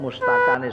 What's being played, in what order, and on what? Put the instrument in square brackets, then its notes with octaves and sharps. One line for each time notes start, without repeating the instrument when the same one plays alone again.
[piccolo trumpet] B4